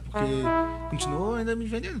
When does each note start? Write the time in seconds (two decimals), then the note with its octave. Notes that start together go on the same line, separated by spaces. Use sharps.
0.14 G#3
0.44 E4
1.00 F#4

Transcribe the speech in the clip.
Porque continuou ainda me vendendo.